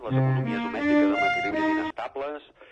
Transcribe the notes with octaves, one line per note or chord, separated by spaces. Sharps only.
C3
A#3
D4
F5
D#4